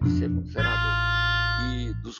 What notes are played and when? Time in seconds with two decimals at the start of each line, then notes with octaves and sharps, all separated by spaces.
0.01 E1 F2 D4
0.58 A1 F4